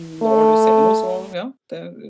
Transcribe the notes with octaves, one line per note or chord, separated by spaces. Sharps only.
A3